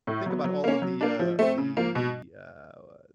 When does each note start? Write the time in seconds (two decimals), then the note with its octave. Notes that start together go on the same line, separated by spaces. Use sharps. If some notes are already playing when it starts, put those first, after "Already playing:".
0.07 A2
0.26 F#3 B3
0.44 F#3
0.64 A#3 C#4
0.82 F#3
1.01 A#3 D4
1.19 F3
1.39 A3 C4
1.58 C#3
1.77 F3 A#3
1.95 B2